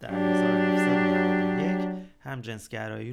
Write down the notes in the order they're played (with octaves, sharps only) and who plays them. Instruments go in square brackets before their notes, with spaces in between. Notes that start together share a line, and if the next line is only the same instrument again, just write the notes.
[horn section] F#3 [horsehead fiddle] D4 G4